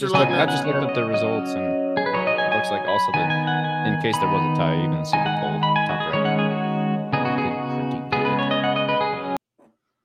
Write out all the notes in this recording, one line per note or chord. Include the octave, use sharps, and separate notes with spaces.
C#3 F#3 B3 D#4 G#5
G#5
F#5
C#5
D#5
F#3 C#4 D#5
G#4
B4
F#3 D#4 C#5
D#5
G#5
G#5
G#5
B5
D#3 B3 D#4 G#5
G#5
F#5
G#5
D#3 B3 D#4 B5
D#3 G#3 D#4 G#5
F#5
F#5
B5
G#5
F#4
G#4
D#3 G#3 C#4 C#5
F#5
G#4
F#4
C#3 B3 D#4 G#4
F#4
G#4
F#4
C#3 G#3 B3 G#4
B4
C#5
D#5
F#5
D#5
B4
G#4
F#3 C#4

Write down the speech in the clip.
just looked, i just looked up the results and it looks like also the in case there was a tie even the super pole Toprak did pretty good